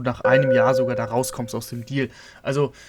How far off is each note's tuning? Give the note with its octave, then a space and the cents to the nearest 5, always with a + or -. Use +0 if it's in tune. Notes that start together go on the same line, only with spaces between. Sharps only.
C5 -10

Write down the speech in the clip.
nach einem Jahr sogar da rauskommst aus dem Deal. Also